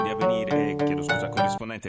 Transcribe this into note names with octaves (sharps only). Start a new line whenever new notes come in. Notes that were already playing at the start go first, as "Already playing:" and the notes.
Already playing: C3 A3 G5
F#3
D3
D3
A#2 F#5
G3 G5